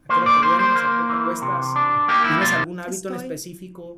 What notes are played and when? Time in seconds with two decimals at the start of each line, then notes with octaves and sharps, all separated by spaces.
0.09 A#3 C5
0.26 D5
0.42 A#3 C5
0.59 C5
0.76 A#3
1.09 E3
1.42 C3
1.76 D4
2.08 A#3 G4
2.24 E4
2.41 C3 F4